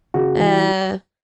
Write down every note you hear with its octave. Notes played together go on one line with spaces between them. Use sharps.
C#3 F#4
E3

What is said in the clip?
Eh,